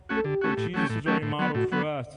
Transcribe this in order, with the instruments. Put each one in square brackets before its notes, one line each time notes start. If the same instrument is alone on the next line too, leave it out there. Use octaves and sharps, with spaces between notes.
[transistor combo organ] A3 C#4 F#4
[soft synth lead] A4
[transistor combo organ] D3 [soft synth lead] G4
[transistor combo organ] A3 C#4 F#4
A2
F#3 A3 C#4 G4
A2
F#3 A3 C#4 G4
A2
F#3 B3
[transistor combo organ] A2 [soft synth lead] F#4
[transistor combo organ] F#3 B3